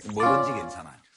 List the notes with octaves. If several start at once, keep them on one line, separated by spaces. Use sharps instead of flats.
C#4 F4 D5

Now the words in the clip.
뭐든지 괜찮아요.